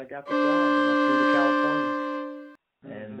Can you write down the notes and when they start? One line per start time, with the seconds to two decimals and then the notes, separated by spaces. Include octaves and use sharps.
0.27 D4 C5